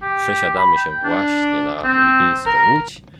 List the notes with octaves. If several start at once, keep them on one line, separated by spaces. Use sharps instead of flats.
G4
B5
G5
D4
C4
A#4